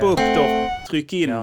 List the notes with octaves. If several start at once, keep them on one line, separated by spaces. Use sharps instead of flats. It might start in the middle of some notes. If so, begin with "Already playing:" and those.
A3 C4 F#5